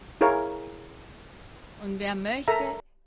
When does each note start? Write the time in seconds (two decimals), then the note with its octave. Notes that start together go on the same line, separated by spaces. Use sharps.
0.21 E4 G#4 A#4 C#5 F5
2.48 A4 A#4 E5 A#5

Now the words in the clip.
Und wer möchte